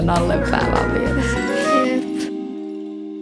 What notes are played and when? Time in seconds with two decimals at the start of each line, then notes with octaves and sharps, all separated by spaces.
0.22 G#3
0.32 A#3 C#5
0.41 B3 A#4
0.51 A#3 C#5
0.60 G#3 B4
0.75 A#3 A#4
0.90 A#3 A#4
1.05 B3
1.19 A#3 A#4
1.34 B4
1.49 C#5
1.63 D#5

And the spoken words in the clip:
nallen pää vaan vieressä. Jep.